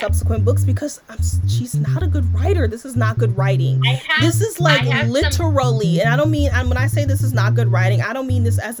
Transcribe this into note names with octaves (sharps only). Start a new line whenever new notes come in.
E2
F2
G2
E2
F2
G2
A#2
D3
C3
F2
A2
A#2
C3
A#2
A2
D3
C3
A#2
E2
F2
G2
C3
E3
D3
A#2
E2
F2
E2
A2
A2
G2
A2
A#2
G2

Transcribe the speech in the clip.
subsequent books because I'm, she's not a good writer. This is not good writing have this is like have some- literally and i don't mean and when i say this is not good writing i don't mean this as